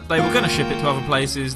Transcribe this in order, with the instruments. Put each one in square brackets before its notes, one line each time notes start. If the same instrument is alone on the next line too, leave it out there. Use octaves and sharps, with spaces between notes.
[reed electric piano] D#3 G#3 [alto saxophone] A#3 [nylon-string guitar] F4 [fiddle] F#4 G5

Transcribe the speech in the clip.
they were going to ship it to other places.